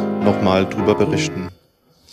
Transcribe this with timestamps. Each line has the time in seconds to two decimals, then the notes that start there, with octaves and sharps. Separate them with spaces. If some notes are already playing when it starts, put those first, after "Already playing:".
Already playing: G#2 D#3 G3 G#3 C4 F4
0.21 G#2 D#3 G3 C4 F4
0.78 F2 C#3 G#3
1.06 D#3